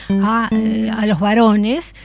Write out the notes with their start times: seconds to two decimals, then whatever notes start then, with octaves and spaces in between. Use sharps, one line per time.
0.10 G3
0.52 A3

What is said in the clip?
a, a los varones